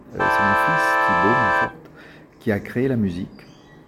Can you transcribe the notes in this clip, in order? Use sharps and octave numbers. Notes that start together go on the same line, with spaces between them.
E4 A4 C5 D5 G5 A5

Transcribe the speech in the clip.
euh, c'est mon fils Thibaut Montfort qui a créé la musique